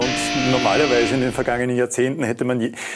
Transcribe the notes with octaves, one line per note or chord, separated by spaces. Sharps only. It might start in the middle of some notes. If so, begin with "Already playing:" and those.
D4 F4